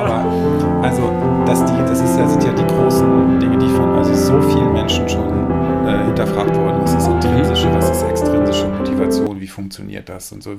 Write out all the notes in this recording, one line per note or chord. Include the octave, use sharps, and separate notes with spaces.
F2
A3
D3
F2
B3
F3
C3
F2
E4
C4
F3
D3
G3
E3
C3
F2
C4
G3
C3
F2
D4
G3
D3
E2
E4
B3
G3
C3
E3
C4
G3
E3
G3
E3
C3
E2
F4
B3
G3
E3
C5
A4
D4
G3
G4
C4
A3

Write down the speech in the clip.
Aber also, dass die, das ist ja, sind ja die großen Dinge, die von also so vielen Menschen schon äh, hinterfragt worden. Was ist intrinsische, mhm. was ist extrinsische Motivation, wie funktioniert das und so.